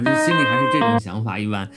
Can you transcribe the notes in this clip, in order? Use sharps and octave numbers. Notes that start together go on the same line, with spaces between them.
D#4
C5
A#3